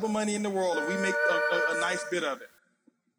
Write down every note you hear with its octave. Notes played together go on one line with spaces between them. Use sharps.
A#4 D5 F#6